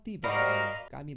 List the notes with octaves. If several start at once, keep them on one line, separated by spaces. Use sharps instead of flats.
G3 C4 F#4 A#4 D#5 F5 B5 D6